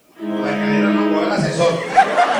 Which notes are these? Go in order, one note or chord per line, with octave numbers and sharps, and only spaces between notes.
G#3 D#4 E4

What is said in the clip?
No, la escalera no, coge el ascensor.